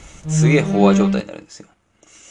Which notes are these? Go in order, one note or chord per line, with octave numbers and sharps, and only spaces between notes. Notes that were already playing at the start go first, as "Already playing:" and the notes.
D#3
G3